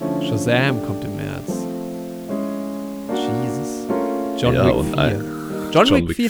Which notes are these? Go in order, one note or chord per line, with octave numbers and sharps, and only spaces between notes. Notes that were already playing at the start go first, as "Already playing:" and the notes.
Already playing: D3 F3 A3 C#4 E4
A3 D4 G4
F3 A3 C4
G#3 C#4 E4
A#3 D4 F#4
A3 C#4 F4 A#4
D#3 G3 A#3
G3 A#3 D#4